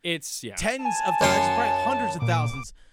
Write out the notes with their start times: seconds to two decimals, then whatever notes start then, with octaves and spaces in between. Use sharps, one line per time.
0.85 G#5 A5
1.21 F#2 F#3 C6
2.22 A#2 D6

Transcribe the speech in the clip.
It's yeah, tens of thousands, probably hundreds of thousands